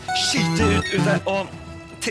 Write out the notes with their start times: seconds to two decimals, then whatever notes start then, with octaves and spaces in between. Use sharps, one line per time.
0.08 F#5
0.34 E3 C7
0.59 F2 D3 E6
0.82 A#6 C#7
0.98 D3 F3